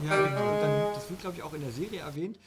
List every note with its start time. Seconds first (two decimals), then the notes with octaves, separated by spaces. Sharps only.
0.11 G3
0.36 G#3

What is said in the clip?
Ja, und, genau. Und dann, Mhm. das wird, glaube ich, auch in der Serie erwähnt.